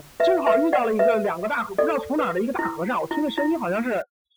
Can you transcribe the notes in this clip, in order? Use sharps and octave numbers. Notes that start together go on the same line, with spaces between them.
B4 E5
B4 E5
D5 F#5
B4 E5
A4 D5
B4
E4
E4
E4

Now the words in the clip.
正好遇到了一个两个大和，不知道从哪的一个大和尚，我听那声音好像是，